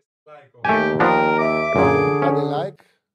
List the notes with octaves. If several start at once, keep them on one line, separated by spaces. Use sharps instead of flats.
D#2 A3 G4 G#5
F3 B3 D4 A#4 G5
E5 D6
F#2 A#2 D3 G#4
C#4